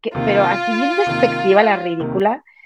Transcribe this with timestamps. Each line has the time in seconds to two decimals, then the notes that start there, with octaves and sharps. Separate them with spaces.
0.15 C3 D#3 A#3 F4
1.07 C3 D#3 A#3
2.00 C3 D#3 A#3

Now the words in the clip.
pero así bien despectiva, la ridícula,